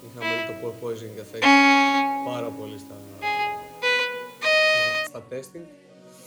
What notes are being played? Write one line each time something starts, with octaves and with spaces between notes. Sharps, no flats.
E4
C#4
G#4
B4
D#5